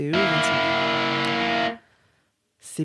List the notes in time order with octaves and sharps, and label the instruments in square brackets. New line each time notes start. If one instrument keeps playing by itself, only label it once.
[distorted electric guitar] A#3 E4